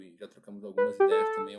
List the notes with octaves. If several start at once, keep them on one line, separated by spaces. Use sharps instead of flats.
B4
G4
A4